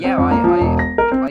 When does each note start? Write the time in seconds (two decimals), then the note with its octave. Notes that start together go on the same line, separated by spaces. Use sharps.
0.04 C4
0.18 F2
0.31 A#3
0.44 F3
0.61 E1
0.79 A#6
0.98 A#4
1.12 C4